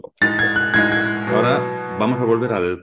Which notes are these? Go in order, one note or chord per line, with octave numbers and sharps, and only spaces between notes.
A2 G#3 D#4 A6
G#6
F#6
A2 G#3 D#4 G#6
G#6
B2 F#3 B3